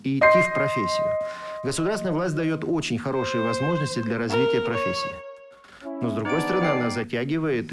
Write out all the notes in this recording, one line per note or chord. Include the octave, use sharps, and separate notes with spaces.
D#5 C6 G6 C7
C5
A#4
C#5
C#4 E4
G#2 B3 D4 D#4 D5 D7
D#4 G5 C7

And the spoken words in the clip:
и идти в профессию. Государственная власть дает очень хорошие возможности для развития профессии. Но, с другой стороны, она затягивает,